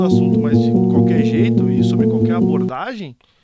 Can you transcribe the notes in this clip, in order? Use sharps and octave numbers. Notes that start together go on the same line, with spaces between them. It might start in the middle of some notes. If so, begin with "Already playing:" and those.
Already playing: F#3
A#2
A3
A#2
F#3
A#2
A3
A#2
F#3
A#2
A3
A#2
F#3